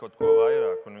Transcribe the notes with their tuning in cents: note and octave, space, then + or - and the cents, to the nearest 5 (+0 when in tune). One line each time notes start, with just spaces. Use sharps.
A4 +40